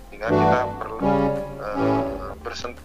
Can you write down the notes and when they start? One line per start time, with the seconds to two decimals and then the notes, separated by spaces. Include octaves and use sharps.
0.27 G2 E3 A3 D4 F#4
1.01 C#3 G3 C#4
1.74 A2 E3 G3 C#4